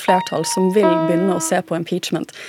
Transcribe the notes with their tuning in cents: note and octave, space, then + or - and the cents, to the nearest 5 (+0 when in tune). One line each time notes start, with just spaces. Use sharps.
A#5 +0
E4 -40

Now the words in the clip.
flertall som vil begynne å se på impeachment.